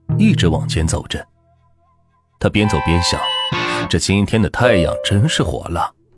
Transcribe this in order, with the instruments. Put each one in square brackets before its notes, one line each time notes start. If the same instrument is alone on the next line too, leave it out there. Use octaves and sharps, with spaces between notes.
[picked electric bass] A#2 D#3
[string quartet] C5 A5 B5 [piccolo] G5
[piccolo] F#7
[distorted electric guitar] F3 D4 [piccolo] C#6
[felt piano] C5 D5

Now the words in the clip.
一直往前走着。他边走边想。这今天的太阳真是火辣，